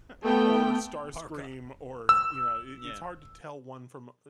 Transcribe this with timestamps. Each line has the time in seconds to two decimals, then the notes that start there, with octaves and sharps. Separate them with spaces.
0.24 A3 B3 G5
2.09 E6